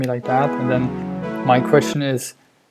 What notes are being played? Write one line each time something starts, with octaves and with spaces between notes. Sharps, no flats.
G#3 B3 E4 G#4 B4
E2 C#3 F#3
F#3 A3 E4 B4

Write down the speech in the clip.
me like that and then my question is